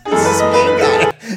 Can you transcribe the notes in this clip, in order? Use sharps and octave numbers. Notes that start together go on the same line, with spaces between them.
G#4
F#2 E3 G#3 A4
B4
D#5
B4
B4
A4
G#4